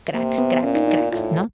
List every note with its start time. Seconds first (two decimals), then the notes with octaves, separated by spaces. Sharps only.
0.14 C3 A#3
0.38 B3
0.63 A#2 C#4
0.75 D#4
0.87 D#4
1.00 F4
1.13 A2 F4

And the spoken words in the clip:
Crack, crack, crack, ¿no?